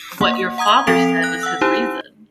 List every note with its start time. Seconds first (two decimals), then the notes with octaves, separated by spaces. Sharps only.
0.21 A#3 F#5
0.58 F#5 A#5 D#6 G#6
0.87 F3 C4 A4 B6 D7 F7
1.22 F#6 A#6
1.43 F#5 E6
1.61 D#4 E4 G4 C5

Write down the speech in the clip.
what your father said was his reason.